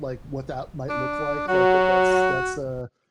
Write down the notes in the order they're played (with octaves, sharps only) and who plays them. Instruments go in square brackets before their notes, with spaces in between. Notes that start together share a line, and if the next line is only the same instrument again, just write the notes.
[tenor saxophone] D4
[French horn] F#3 [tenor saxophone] F#4